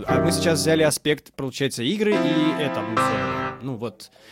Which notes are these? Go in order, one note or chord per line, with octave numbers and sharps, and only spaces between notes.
F#2 D#3 G4 E5
F3 C4 E4
G#1 C3 G4 C5 D6 E6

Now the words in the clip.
А мы сейчас взяли аспект аспект, получается, игры, и это обмусоливаем. Ну вот.